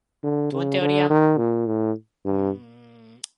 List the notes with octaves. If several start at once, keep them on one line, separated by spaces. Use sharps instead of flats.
D3
C#3
D3
D#3
A#2
A2
G2